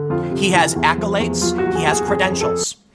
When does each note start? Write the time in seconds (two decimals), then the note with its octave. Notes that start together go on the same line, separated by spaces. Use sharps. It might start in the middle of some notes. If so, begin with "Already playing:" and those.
Already playing: D3
0.10 F2 F4
0.31 C3
0.54 E3
0.76 E2
0.98 F3
1.20 E2
1.42 F#3 F4
1.58 F#4
1.64 D#2
1.75 G#4
1.85 D#2
1.91 G#4
2.08 F2 G#4
2.24 G#4
2.30 F2
2.41 A4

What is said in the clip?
He has accolades, he has credentials.